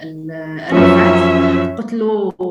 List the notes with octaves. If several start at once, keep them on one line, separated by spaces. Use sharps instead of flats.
F#2 F3 C#4 E5